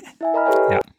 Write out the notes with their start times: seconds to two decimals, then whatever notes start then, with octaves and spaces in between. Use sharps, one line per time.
0.21 E4 E5 G#5
0.34 A#4 D#5 A#5 B5 F6
0.45 G4 A4 B4 C#5 G5 G#5